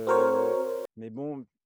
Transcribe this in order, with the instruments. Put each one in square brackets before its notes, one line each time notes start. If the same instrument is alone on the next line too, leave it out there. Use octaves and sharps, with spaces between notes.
[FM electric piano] C4 F#4 A#4 C5 C#5